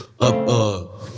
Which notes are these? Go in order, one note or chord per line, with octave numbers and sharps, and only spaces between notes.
C#3 A3 C4